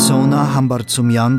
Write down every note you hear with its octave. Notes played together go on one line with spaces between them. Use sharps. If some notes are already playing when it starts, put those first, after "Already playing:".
Already playing: C3 F3 A3 C#4 F4